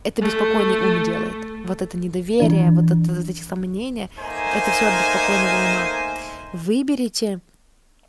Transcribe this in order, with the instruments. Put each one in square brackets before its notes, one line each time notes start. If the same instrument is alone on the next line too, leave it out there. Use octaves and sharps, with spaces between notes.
[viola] A3
[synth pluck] E3 D4
[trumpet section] A3 A#3 D#4 C5 G#5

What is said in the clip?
Это беспокойный ум делает. Вот это недоверие, вот, это, вот эти сомнения, это все от беспокойного ума. Выберите,